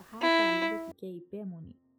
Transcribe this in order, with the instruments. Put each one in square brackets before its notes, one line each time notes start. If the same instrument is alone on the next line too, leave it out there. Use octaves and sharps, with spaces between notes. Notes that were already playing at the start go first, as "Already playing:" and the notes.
[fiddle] E4